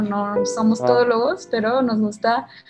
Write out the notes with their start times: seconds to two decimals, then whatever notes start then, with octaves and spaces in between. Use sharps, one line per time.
0.36 B4
0.80 B2